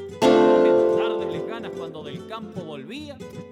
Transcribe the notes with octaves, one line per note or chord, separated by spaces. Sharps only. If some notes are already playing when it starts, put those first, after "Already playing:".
A3 C4 D4 F4